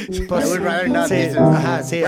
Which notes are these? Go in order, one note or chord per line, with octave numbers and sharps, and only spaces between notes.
F#3
A3 C#4
G3
B3 D4
C3
D#3 G3 B3 E4
C3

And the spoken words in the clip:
Pues, I would rather not, sí, Ajá, sí.